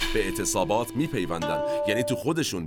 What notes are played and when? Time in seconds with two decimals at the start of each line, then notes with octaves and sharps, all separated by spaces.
0.01 E4
1.42 D4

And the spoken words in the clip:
به اعتصابات میپیوندن. یعنی تو خودشون